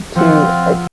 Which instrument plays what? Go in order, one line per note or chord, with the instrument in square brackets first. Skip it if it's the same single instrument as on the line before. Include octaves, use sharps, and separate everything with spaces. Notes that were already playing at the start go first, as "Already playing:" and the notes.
[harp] F3 F#5 [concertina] C4 F4